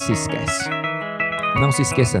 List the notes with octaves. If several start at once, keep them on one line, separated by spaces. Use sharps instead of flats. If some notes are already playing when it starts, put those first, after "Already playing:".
Already playing: C#4 E5
D#3
C#4
C#4 E5
F#5
D#3
E5
E3 E5
G#3
E3 E5
E5
G#3
D#5
B3 C#5
B3
E3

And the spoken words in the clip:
se esquece. Não se esqueça,